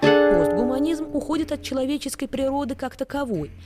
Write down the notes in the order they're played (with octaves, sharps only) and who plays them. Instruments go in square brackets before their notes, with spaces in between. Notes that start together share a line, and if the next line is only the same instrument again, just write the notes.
[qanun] D4 G#4 A4 F#5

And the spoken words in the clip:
Постгуманизм уходит от человеческой природы как таковой,